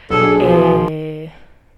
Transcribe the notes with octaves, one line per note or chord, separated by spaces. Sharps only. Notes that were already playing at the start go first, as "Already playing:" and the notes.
B1 D4 G#4 A4
B2 F3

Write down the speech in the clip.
Eh,